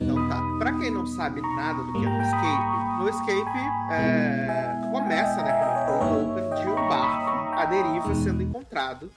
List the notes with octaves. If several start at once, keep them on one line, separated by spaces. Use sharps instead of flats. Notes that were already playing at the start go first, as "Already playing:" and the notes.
Already playing: E2 B2 G3 B3 D#4
B5 D#6
A#5 C#6
G#2 G3 A#3
G5 A#5
G5 A#5
B5 D#6
A#5 C#6
G#5 B5
B2 G#3 B3 E4
E5 G#5
G#5
G5
E5
D#5 G5
A#5
E5 G#5
D#5 G5
C#5 E5
B4 D#5
G2 G3 A#3 D#4 C#5 E5
D#5 G5
B5
A#5 C#6
E6
B5 D#6
A#5 C#6
G5 A#5
E2 B2 G#3 D#4